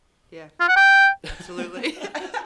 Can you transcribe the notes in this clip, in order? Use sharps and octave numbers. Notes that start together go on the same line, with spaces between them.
F4
F#5
G5